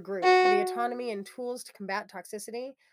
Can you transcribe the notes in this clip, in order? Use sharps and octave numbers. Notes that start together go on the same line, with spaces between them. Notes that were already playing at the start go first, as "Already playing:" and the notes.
F#4